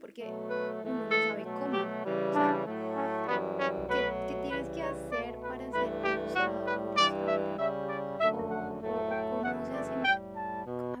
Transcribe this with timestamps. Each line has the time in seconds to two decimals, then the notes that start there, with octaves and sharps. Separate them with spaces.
0.19 B2 F#3 A3
0.50 B4
0.81 G2 E3 A3
1.12 A4
1.41 B2 F#3 A3
1.73 G4
2.03 C#3 E3 G3
2.34 D4
2.64 A2 F#3 A3
2.96 C#4
3.26 F#2 E3 G3 B3
3.58 C#4
3.88 B2 F#3 A3 B4
4.49 C#3 E3 G3 B4
4.81 C#5
5.11 B2 A3 D5
5.42 B4
5.73 G2 E3 A3 B4
6.04 G4
6.34 A2 G3 F#4
6.65 B4
6.96 G2 E3 G3 D5
7.27 E5
7.57 C#3 G3 E5
7.89 D5
8.19 F#2 D3 A3 E5
8.50 F#5
8.81 A2 F#3 A3
9.11 G5
9.41 F#2 C#3 E3 A3 F#5
9.73 D5
10.03 A2 G3 G5
10.35 A5
10.65 B2